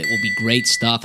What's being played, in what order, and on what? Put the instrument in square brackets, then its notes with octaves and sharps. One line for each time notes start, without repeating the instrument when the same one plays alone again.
[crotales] B6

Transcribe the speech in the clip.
It will be great stuff.